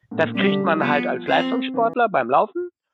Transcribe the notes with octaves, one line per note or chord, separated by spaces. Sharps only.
A2
A#2
C3 G3
D3
C#3
F3
B3
C4
E3